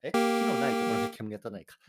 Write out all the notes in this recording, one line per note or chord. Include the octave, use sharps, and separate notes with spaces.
A#3 G4